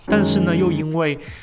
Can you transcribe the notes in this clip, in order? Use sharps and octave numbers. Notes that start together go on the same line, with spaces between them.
F#2 D#3 G#3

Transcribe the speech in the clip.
但是呢，又因为